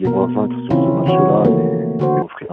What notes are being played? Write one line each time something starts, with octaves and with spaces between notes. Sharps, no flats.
B2 A#3 A#4
C#3 E3 C4 C#4 E4 F4
D3 E3 F#4 C#5
F3 A3 A#3
D3 F#4 C5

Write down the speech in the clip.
les vois vaincre sur ce match-là et, et offrir